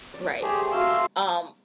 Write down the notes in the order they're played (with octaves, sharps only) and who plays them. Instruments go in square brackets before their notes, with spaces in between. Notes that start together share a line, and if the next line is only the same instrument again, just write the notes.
[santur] D5
[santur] A3 C5 C6 [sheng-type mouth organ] G4 G#4
[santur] A3 F#4 D6 [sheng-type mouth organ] F5 C6 E6